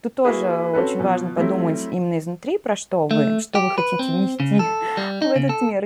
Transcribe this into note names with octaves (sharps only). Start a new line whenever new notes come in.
A#3 E4 F#4 G#4 B4
C4 C#4 F#4 A4 B4
B2 F3
F#3 G3 A3 C4 E4
A3
G4
B4
C4
C#3
A4
G3
D#4
C#3
A4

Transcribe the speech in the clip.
Тут тоже очень важно подумать именно изнутри, про что вы, что вы хотите нести в этот мир.